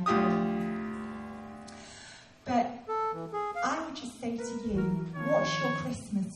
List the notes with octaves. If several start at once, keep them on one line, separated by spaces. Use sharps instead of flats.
D2 F4 G4 D#6
A4
E3
G#4
F5
A#4 B4
E3 F#4 A#4
D#3 F3 C#5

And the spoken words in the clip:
dream. But I would just say to you, what's your Christmas